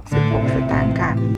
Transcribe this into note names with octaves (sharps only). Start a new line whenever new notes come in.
A2 D3
E4
C3
E4
A2 C3
E3
A2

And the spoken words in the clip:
66 สตางค์ค่ะ